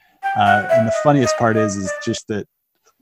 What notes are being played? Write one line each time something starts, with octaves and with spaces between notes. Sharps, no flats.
G5
F#5
E5
D#5
D#5
D#5
D5